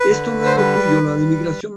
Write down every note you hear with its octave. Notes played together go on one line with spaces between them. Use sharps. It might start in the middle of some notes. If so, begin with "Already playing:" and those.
Already playing: B4
D3
C5
G3 B4
G3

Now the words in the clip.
esto no es lo tuyo, la de migración